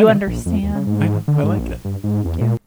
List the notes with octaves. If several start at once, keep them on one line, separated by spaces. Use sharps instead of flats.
A#1
F2
D#2
C#3
G#2
D3
G#2
A#1
G2
G#2
E2
A#2